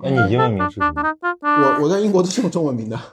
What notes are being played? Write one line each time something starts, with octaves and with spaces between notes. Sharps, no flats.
F5
A4
D4
D4
D4
D#4
F4
D4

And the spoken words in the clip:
那你英文名是什么？我我在英国都是用中文名的。